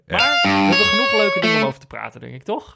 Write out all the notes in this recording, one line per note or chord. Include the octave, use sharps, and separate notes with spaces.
F5
G2
C#5
A3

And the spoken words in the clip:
Echt. Maar we hebben genoeg leuke dingen om over te praten, denk ik, toch?